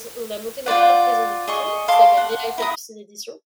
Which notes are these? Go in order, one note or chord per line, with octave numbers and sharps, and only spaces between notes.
F4 C5 D5 F#5
G#4 D#5 C#6
F5 A5 C6 D6
F#5
E4 A#5 D#6